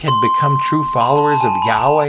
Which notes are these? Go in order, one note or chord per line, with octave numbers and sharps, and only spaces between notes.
C6
B5
A5
A5
G#5
A5
B5
A#5